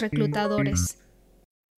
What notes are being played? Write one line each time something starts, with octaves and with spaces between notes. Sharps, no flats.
D3
A4
C#5
C#3
F2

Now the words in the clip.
reclutadores?